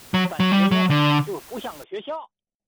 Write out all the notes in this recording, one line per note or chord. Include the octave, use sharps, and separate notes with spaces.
F#3
F#3
G3
F#3
D3